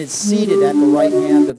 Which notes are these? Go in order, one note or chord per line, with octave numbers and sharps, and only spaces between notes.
G#3
G4
D4
D#5
F#4
D4